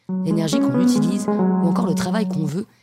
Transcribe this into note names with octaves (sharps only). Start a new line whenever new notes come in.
F#3
G#3
C#4
B3
G#3
G#3
F#3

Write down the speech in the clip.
l'énergie qu'on utilise ou encore le travail qu'on veut